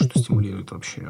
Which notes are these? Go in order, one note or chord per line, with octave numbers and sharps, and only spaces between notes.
B2
A#2
G#2